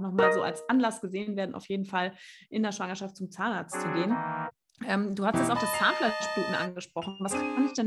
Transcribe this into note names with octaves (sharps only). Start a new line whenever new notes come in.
A#4 D#5
F#3 C4 D4 F#4 G#4
D#3 E3 A#3 D#4
B2 E3 D#4 E4 G4
D#5 A5 B5
A#5 C7 F7
F7
C4 D4 G#4 D#7